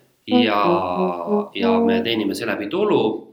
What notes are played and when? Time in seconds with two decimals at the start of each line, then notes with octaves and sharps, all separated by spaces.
0.32 B3
0.64 F3
0.96 F#3
1.28 G#3
1.61 A#3